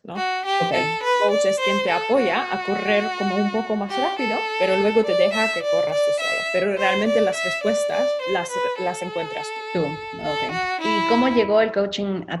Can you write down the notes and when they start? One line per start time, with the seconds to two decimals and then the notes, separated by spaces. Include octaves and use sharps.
0.16 F#4
0.46 G4
0.74 A4
1.03 B4
1.31 D5
1.60 C5
1.89 A4
2.18 F#4
3.90 G4
4.19 A4
5.06 D5
5.34 E5
5.63 D5
5.92 D5
6.20 E5
6.78 C5
7.06 D5
7.35 E5
7.64 D5
7.93 D5
8.22 C5
8.50 B4
8.79 A4
10.23 A4
10.52 F#4
10.81 E4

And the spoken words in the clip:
¿no? El coach es quien te apoya a correr como un poco más rápido, pero luego te deja que corras tú solo. Pero realmente las respuestas las, las encuentras tú. Tú, ok. ¿Y cómo llegó el coaching a